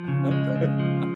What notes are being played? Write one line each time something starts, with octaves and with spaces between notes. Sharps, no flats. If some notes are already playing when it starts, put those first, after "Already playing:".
Already playing: F3
C#3
G#3
C#3
F3